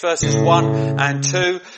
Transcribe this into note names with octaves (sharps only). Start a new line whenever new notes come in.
A2 C#3